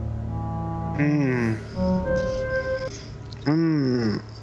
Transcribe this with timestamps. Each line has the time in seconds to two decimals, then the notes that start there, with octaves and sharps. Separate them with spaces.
0.19 E3
1.72 F#3
2.03 C5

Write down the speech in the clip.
Hum. Hum.